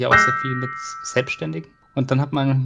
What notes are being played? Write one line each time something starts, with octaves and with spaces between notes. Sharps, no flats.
D6 E6 F#6 G6 A#6 C7